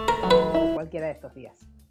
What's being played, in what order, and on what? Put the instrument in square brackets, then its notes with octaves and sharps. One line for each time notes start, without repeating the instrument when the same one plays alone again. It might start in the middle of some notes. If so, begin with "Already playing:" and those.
Already playing: [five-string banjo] A3
[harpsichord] A#4
[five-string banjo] F#3
[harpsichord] B4
[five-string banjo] E4